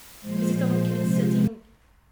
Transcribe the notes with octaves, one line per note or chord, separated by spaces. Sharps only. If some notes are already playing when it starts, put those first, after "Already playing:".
A#2 F3 G#3 C5
C5
C3 F3 G#3